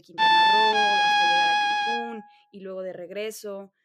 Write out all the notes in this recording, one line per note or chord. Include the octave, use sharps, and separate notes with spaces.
A5
G#5